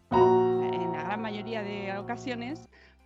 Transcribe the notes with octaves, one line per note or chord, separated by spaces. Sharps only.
A#1 F#4 A#5